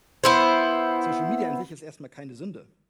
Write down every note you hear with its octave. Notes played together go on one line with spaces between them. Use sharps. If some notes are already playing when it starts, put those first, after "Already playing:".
B3 E4 C5